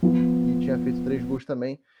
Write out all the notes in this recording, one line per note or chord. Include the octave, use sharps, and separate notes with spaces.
F3 B3 F4